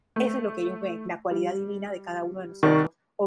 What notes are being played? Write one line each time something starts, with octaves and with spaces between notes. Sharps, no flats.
A3
G3
C2 D#3 D5 C#6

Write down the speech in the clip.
eso es lo que ellos ven, la cualidad divina de cada uno de nosotros, o